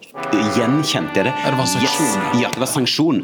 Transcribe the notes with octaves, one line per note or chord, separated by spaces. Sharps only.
C#3 E3 B3 G4
D4
C#3 G3 B3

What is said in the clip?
gjenkjente jeg det. Ja, det var sanksjon, yes. ja. det var sanksjon.